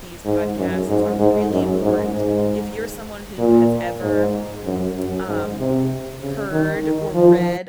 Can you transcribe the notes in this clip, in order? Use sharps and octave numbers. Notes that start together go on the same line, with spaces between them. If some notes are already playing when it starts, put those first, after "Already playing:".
G#2
F#2
G#2
G#2
F#2
G#2
G#2
A#2
G#2
F#2
F#2
G#2
C3
C#3
D#3
D#3
F3